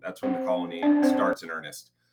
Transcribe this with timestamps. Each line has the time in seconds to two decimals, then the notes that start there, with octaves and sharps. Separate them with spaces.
0.23 C4 C5
0.82 D4 D5
1.02 C4 C5